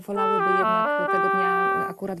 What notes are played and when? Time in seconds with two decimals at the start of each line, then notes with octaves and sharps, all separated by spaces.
0.16 A4
0.40 G4
0.62 A3
0.86 D4
1.08 G4